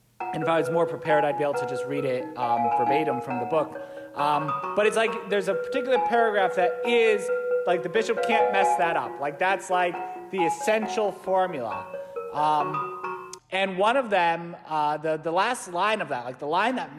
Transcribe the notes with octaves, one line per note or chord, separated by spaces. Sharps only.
F4 F#5 A#5
B4
B4
F4
A#5
F4 G#5 B5
F4
B4 F#5 A#5
B4
A#4
D#4
C#5 F5 G#5
F5 G#5
A#4
G#5 B5
D#4 F5 G#5
A#4
C#5 F#5 A#5
D#4
C#5
C#5
C#5 A#5 C#6
A#5 C#6
C#5
B5 D#6
F#4 A#5 C#6
A#4
A#4 A#5 C#6
A#4
B4
B4
F4 G#5 B5
B4
B4
B4
F4 F#5 A#5
B4
B4
B4
F#4
F#4 C#5
B4 C#5 F5
G#5
B4 D#5 F#5
F#4 F5 G#5
F#4
F4
C#5
F4
G#4
F4 F#5 A#5
F4
F4 G#5 B5
C#5
F#4 F#5 A#5
F#4
F#4
C#5
C#5 A#5 C#6
C#5
A#4
C#5
F#4 A#5 C#6
B5 D#6
F#4
F#4 A#5 C#6